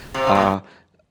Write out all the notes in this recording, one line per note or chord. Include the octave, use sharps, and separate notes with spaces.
C3
A#2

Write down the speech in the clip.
A